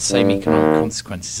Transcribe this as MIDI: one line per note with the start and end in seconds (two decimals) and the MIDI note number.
0.10 0.35 43
0.46 0.81 39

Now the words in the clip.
same economic consequences